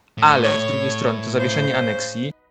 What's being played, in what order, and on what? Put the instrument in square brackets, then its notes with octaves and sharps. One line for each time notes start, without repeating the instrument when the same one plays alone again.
[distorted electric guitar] A2
[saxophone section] C#5
C#3 C5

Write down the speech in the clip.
ale z drugiej strony to zawieszenie aneksji